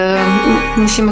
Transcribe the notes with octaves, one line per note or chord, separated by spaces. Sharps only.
C4 G4 A#4 G#5 C#6 F#6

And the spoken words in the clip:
y, musimy